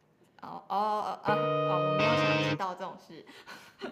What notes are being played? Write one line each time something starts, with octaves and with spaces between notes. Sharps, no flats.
D3 A#4 B4 D#5
D#4 C5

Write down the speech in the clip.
哦哦哦哦，我没有想知道这种事。